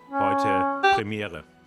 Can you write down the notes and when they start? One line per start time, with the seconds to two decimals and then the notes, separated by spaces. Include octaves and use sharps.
0.09 C#4
0.83 G4